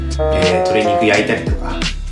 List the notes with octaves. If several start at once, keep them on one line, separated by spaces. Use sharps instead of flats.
D#3
F#3
F3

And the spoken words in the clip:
えー鶏肉焼いたりとか